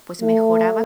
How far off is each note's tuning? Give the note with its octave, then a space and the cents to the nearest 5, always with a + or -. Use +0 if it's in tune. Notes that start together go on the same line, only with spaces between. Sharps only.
A3 +25